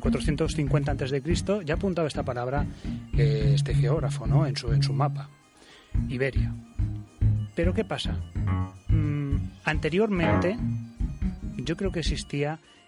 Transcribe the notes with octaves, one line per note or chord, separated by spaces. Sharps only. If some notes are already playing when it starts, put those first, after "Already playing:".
A#3
F#3
D#3
C#3
G#2
F#2
F2
F#2
F#2
A#2
C#3
C#3
C#3
C#3
C#3
C#3
A#2
A#2
G#2
G#2
F#2
F2
G#2
F#2
G#2
F#2
F2
F#2
G#2
F#2
A#2
B2
F#3
G#3
G#3
F#3
G#3